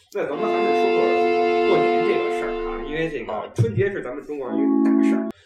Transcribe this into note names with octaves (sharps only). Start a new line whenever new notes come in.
B3 F4 A4
A3 C#4 E4 F#4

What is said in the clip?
那咱们还是说说这个过年这个事儿哈，因为这个春节是咱们中国人一个大事儿。